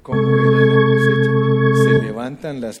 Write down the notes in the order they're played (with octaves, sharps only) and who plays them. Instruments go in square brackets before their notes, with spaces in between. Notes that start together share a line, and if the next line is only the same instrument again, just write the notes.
[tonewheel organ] C3 G#3 A4 C#6 G#6